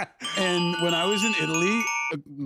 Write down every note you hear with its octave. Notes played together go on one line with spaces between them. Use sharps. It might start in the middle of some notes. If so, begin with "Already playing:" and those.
D6 G7
F7
A5
F#7
A5
F#6
F#7
D6 F7
F#7
A5
F7
A5 E7
F#6
D6 D#7
A#5
C#7
A#5 D7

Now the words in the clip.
and when I was in Italy, uh,